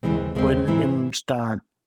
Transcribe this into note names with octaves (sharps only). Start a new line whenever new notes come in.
D#2 C#3 E3 G#3 C4
D#2 C#3 G#3 C4
G#2 E3 C4 E4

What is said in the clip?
when him start